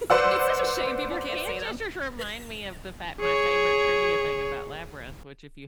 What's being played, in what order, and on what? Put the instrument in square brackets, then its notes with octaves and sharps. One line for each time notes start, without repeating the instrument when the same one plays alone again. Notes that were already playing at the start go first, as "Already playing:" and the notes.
[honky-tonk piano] B4 C5 D5 F#5 E6
[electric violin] G#4 C#5